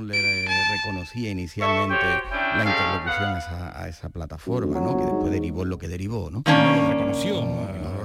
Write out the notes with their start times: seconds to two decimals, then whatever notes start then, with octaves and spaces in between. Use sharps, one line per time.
0.14 D7
0.48 A5
1.61 A4 E5 C#6
1.90 F#4 G4 C5 C#5 G5
2.32 C#4 D4 E4 G5
2.64 G#3 C#4 G4 A4 F5
3.07 B3 F5 F#5
4.46 F#2
4.63 D2
4.75 F2 F#3
4.93 G1
5.11 G#2
6.46 D#3 A#3 C#4 D4